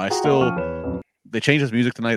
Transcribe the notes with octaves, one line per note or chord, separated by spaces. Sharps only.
F4 F#4 G#4 G5 A#5
A3 A#3 D#5 F#5 C6 F7
F3 C#4 G5 C#6 F6 D#7
E2 B4 C#5 E7
D1 F2 C#4 B4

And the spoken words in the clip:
I still, they changed his music tonight.